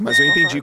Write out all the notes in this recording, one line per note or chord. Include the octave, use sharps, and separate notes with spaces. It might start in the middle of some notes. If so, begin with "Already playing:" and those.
A#6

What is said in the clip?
Mas eu entendi concordo.